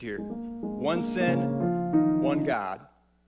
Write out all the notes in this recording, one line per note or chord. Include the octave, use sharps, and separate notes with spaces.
G#3
A#3
G#3
A#3
A#3
C#3 C#4
F3 F4
D#3 D#4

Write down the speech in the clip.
here. One sin, one God.